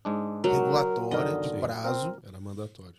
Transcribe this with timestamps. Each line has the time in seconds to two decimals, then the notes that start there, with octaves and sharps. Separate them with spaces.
0.05 G#2 G#3 D4
0.44 F#3 A#4
1.11 G1 D3 D#3 A#4 D#5
1.84 C4 A#4